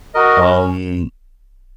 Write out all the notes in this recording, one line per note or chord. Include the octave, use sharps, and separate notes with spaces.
F#4 A#4 D#5
C#4